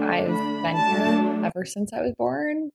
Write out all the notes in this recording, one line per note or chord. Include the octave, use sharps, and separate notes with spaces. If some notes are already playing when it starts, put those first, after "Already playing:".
Already playing: D3 A3 D4
B5
F#3 A3 D4 A5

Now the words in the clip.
I've been here ever since i was born.